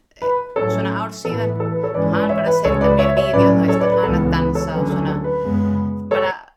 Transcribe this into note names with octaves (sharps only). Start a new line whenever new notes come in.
B4
A2 F#3 A3 C#4 A4 C#5
A2 E3 B3 A4
B4
A4
B4
A4 C#5
G#2 E3 G#3 C#4 B4 D5
B4 D5
C#5 E5
B4
C#2 C#3 G#3 A4 C#5
B4 D5
C#5 E5
C#5 E5
A2 F#3 C#4 B4 D5
A4 C#5
B4 D5
B4
C#2 C#3 E3 B3 A4
B4
A4 C#5
D2 D3 F#3 C#4 B4
A4
A4
B4
F#2 C#3 G#3 B3
A4 C#5